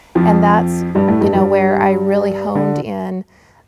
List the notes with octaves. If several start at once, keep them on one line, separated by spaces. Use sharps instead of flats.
F2 F3
G2 G3
A2 A3
G2 G3
G2 G3
D3